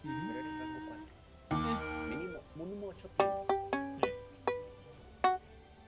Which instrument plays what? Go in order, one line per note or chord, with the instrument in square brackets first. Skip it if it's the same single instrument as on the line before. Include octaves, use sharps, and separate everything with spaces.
[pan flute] D#4
[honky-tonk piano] D#2 [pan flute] D6
[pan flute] A#4
[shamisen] G3
G4
C#4
B4
B4
F#4